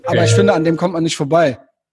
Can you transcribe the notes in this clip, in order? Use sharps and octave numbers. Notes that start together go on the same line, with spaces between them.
C5
D5
E5
A#4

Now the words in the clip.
Aber ich finde, an dem kommt man nicht vorbei.